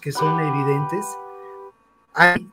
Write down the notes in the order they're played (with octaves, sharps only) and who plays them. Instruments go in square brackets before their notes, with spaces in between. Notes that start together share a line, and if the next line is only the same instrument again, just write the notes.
[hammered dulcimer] G4 B4 F#5